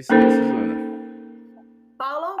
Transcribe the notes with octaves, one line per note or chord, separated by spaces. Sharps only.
A#3 C#4 D#4 A4 A#4 C5